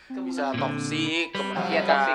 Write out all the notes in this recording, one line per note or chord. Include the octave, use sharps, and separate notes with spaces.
C4
A#2 D3
B5
G3 B4
C#3 F3 F#3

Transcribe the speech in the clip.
bisa Kemunafikan. toksik, kemunafikan. Iya, toksik.